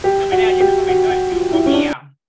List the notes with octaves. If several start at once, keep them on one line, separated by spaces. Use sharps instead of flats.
G4
F#4
G4
F#4
F#4
F4
E4
C#4
D4